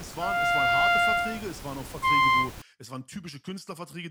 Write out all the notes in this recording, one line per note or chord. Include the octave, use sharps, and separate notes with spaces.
F5
C6